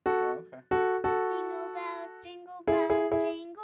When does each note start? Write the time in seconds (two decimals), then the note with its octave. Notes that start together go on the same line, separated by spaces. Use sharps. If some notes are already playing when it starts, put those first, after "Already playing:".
0.06 F#4 A4
0.71 F#4 A4
1.04 F#4 A4
2.67 E4 G#4
2.90 E4 G#4
3.11 E4 G#4